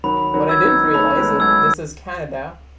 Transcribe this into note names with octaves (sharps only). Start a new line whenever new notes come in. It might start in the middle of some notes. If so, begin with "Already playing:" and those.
D#3 F#3 B5
D#3 F#3
E6 G#6
B3 D#4
D#4
A3 C#4 B5
G#3 B3
F#3 A3 E6 G#6